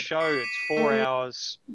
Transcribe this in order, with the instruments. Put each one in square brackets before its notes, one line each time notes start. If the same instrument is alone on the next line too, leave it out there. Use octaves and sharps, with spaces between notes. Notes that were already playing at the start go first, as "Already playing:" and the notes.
[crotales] D6 B6 C#7
D#7
[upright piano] A3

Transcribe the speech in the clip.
show. It's four hours.